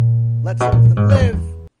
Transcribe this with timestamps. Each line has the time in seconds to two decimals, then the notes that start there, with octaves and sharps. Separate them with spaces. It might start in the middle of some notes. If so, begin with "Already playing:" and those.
Already playing: A#2
0.60 B2
0.72 A#2
0.85 A2
0.97 G#2
1.09 G2
1.15 F2
1.21 F#2
1.33 E2